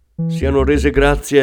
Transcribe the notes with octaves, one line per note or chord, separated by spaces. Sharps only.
E3
D#2
C#2
C#2
G1